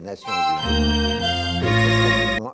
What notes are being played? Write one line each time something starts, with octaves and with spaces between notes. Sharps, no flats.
G5 C6 E6
D2 A#3 G6
F2 F5 G6
A1 F4 C#5 D#6 A#6